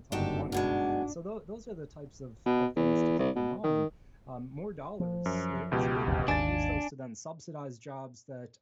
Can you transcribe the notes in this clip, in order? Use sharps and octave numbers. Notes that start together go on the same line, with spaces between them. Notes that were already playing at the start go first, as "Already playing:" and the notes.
F#1 G2 D3 D4 D#4 F#4 G4 A4
F#2 B2 G#3 D4
B2
E2
C2
B2
D#3
F3
F#2
C#2 B2 G4
E1 A1 D#2
G#1 D#2 D4 G#5 A6